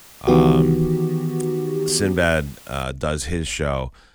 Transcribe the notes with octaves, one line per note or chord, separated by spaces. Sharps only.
D#3 E3 B3 D#4 F#4 G4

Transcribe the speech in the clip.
Um, Sinbad uh, does his show.